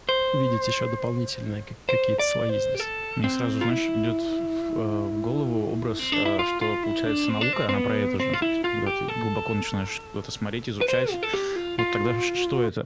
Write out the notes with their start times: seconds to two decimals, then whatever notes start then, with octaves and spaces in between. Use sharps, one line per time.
0.09 C5
1.89 C5
2.19 D5
2.49 C5
2.75 G4
2.80 A4
3.24 C4
3.61 F4
3.69 E4
5.99 C4
6.12 D4
6.25 E4
6.39 F4
6.61 F4
6.84 E4
7.06 D4
7.29 C4
7.41 D4
7.53 C4
7.69 C4
7.74 B3
8.20 C4
8.33 F4
8.42 E4
8.64 F4
8.86 G4
9.08 A4
10.81 B4
10.88 C5
11.12 F4
11.23 A4
11.34 G4
11.56 F4
11.79 F4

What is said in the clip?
видеть еще дополнительные какие-то слои здесь. Мне сразу, знаешь, идет в, э, в голову образ, э, что, получается, наука, она про это же. То есть, когда ты глубоко начинаешь куда-то смотреть, изучать, вот тогда что это?